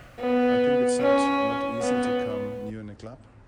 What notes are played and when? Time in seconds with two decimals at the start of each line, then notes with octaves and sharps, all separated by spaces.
0.20 B3
1.00 C#4
1.80 B3